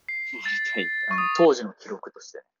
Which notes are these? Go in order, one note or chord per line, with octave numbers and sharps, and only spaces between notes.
C7
A6
C#6
D#6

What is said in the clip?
思われたいんや。うん当時の記録としてね、